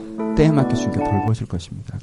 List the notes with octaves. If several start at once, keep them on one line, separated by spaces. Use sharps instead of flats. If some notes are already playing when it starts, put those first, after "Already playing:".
Already playing: A2
A3 E4 A4
B2 B3 E4 D5
D3
D3 E4 D5 F#5 A5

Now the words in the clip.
때에 맞게 주님께 돌보실 것입니다.